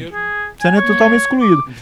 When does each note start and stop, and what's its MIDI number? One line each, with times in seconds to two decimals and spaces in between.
0.13 0.46 68
0.61 0.73 80
0.77 1.33 73
1.41 1.62 86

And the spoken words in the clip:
banheiro, né? Você não é totalmente excluído.